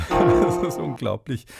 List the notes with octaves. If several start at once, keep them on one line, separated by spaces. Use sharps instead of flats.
C3 D#3 F3 G#3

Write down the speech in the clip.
Das ist unglaublich.